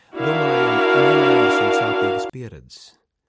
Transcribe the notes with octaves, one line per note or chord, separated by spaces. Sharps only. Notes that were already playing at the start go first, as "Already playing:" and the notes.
D4 E4 F#4 A#4 F5